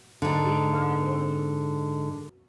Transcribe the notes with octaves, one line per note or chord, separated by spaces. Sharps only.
G#2 D3